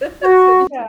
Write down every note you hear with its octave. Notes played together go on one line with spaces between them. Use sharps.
F#4